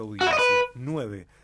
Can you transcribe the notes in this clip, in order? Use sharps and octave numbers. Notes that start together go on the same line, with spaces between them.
F#4
E4
D#5
B4